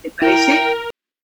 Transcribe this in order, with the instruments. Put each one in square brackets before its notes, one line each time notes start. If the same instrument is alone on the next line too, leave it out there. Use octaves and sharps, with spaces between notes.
[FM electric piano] E4 [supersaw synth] A#4 [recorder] G5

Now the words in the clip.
¿Te parece?